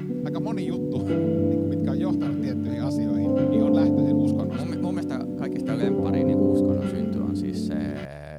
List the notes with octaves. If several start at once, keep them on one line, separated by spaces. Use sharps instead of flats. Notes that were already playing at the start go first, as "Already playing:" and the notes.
Already playing: D3 F#3
B3
D3
D3
F#3
B3
D3
G2
E3
A3
G2
G2
E3
A3
G2
D4
D3
A3
G2
D4
D3
A3
G2
C4
D3
A3
G2
C4
D3
A3
G2
F#3
B3
D4
F#3
F#3
B3
D4
F#3
C4
D3
G3
G2
C4
D3
G3
G2
G2
F#3
A3
G2
G2
F#3
A3
G2
F#3